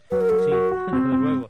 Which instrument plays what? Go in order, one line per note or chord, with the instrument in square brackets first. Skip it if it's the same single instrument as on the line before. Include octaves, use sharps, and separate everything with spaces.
[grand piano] F#3 [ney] B4
[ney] A#4
[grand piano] F#3 [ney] A4
[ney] A#4
[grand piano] F#4
F#4
C4
C4